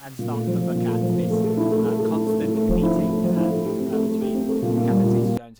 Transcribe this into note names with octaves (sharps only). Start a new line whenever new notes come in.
A#2
A3
F3
A#2
A#2
A3
F3
A#2
A3
A4
E4
A3
A3
A4
E4
A3
A2
A3
F3
E4
A2
A3
F3
E4
A3
G4
C4
A3
A3
G4
C4
A3
A#2
A#3
G3
A#2
A#2